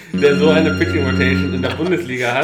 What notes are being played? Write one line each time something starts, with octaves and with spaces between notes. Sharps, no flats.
F#2 F6